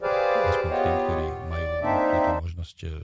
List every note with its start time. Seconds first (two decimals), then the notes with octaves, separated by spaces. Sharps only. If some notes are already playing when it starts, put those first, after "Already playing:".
0.01 G4 G#4 B4 C5 D5 F5
0.70 B3 F4 G4 C#5 D#5
1.50 D5
1.82 A#3 C4 D4 D#4 E5